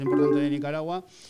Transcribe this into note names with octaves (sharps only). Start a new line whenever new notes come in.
F#4
D4
A4
G4
D4